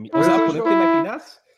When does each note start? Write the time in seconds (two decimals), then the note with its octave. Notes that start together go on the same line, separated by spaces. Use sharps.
0.14 E4
0.66 E4